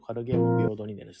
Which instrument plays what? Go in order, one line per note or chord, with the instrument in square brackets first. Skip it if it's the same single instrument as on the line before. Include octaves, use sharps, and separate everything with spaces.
[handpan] A#2 F3 C4 F4 A#4